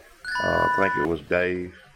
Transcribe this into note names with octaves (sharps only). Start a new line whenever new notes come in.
B5 F#6 G#6 A6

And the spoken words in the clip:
uh, I think it was Dave,